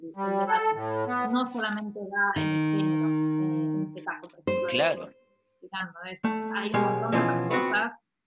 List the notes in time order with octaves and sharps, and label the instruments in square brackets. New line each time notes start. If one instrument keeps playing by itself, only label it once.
[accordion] G3
A4
A2
B3
[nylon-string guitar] D#3
C5
[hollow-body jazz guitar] A3
B2 G#3 G4 A#4 C#5
B2 E3 F3 C#4 F4
B3 C4 F#4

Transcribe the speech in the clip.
debate. No solamente da en el género, en este caso, por ejemplo. Claro. Es, hay un montón de otras cosas